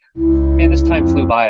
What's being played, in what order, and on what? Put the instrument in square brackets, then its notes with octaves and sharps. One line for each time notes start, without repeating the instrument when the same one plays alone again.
[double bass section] C#2 [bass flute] E4
[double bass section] F2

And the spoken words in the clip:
man, this time flew by.